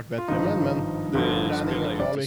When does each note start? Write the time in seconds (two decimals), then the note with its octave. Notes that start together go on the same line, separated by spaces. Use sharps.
0.18 F4
0.28 G#1 G2 F3 D#4
1.14 G1 G2 D3 F3
2.00 D5